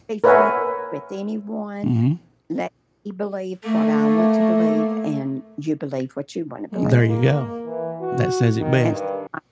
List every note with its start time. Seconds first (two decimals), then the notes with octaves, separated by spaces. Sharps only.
0.24 A#4 B4 C#5 E5 F#5 G#5
3.64 A3 A#3 A4
6.73 G#3
7.08 A#3
7.66 E3
8.01 F#4
8.60 D#3
8.92 G2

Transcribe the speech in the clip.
be friends with anyone. Mhm. Let me believe what I want to believe, and you believe what you want to believe. There you go. That says it best.